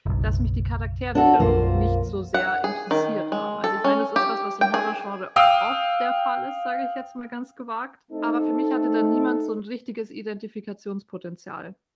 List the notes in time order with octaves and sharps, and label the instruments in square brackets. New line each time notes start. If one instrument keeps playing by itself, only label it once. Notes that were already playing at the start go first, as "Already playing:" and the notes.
[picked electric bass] F#1 B1
[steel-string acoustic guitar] D4 F#4 A4
[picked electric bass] B1 F#2 F3 [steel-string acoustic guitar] A#3 F4 C5
[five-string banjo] F#5
G#4
D#3
G#3
A4
C#4
G4
G5
G#4
[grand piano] F5 G5 D#6 E6
[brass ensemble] A3 C4 D#4 A4